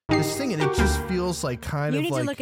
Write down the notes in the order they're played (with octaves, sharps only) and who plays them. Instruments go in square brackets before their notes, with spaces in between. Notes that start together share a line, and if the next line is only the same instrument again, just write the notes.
[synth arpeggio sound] G#2 D#3 D#4 G4 C7
F#4 G4 A#4
D2 A#3 G5 B5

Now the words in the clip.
this thing, and it just feels like kind you of You need like to look